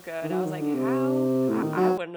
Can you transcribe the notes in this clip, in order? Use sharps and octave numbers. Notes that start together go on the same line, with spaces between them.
D#3
F#3
D#3
D3
C3
A2
D#3
F#3